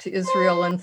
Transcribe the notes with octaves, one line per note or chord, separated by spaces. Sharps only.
C5